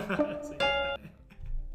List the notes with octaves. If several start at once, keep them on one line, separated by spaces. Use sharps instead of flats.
D4 D5
C#5 F5 G#5